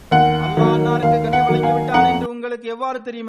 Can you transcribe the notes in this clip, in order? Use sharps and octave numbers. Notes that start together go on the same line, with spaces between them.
D#2 F#5
D#3 F#3 A#3
D#2 F5
F#5
D#3 F#3 A#3
F5 G#5
F2 F#5 A#5